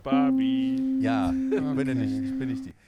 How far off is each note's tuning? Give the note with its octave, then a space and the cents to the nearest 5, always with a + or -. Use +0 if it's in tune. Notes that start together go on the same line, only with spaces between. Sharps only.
C4 +15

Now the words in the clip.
Barbie. Ja, ich bin ja Okay. nicht, ich bin nicht die.